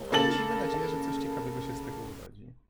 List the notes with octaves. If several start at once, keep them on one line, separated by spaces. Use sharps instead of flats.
C#3 A#3 A4 A6 F#7